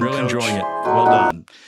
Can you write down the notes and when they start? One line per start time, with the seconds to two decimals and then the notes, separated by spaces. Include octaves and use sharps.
0.01 C5 D5
0.46 E3 G#4
0.62 C6
0.85 B2 F#3 F#4 A4
1.05 A#2 B3 D#4 F#5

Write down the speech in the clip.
Really Coach. enjoying it. Well done.